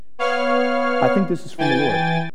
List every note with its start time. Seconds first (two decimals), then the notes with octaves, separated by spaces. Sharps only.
0.19 B3 C#5 F5 F6
1.58 E3 G5 G#5 A6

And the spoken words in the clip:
I think this is from the Lord.